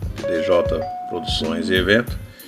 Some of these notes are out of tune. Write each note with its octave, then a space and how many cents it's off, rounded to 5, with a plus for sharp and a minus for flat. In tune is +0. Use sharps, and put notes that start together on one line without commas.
C#5 +5
F#5 -30
A3 +20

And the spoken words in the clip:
DJ Produções e Evento.